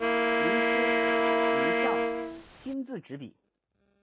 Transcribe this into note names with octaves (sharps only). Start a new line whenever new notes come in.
A#3 E4